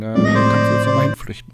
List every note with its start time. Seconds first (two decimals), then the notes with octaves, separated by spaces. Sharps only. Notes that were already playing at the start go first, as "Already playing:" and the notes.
0.15 A2 F3 G#3 C4 D5
0.24 D#5
0.35 C5 D5
0.86 C5 D5